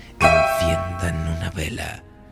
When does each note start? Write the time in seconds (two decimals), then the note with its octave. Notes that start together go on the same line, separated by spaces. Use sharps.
0.21 E5 G5 C#6 D#7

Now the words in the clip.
enciendan una vela